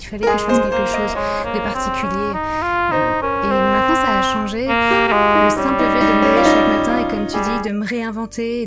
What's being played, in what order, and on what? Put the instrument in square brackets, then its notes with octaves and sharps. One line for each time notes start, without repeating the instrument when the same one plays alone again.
[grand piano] A#4
[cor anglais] G#3 [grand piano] G#4
[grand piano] C5
[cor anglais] A#3 [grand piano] C5
[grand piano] D#5
D#5
[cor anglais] G#3 [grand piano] C#5
[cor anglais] A#3
C4
C#4
D#4
F4
[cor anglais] D#4 [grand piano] C5
[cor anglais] C#4 [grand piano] A#4
[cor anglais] C4 [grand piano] C5
[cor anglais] A#3
[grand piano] G4
[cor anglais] A#3
[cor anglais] G#3 [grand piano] F4
[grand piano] D#4
[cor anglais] G3 [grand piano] C#4
[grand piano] C#4
D#4
D#4
C#4
F4
D#4
F4
[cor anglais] G3 [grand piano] G#4
[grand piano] G#4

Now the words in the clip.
Il fallait que je fasse quelque chose de particulier. Euh, et maintenant, ça a changé. Le simple fait de me lever chaque matin et comme tu dis, de me réinventer,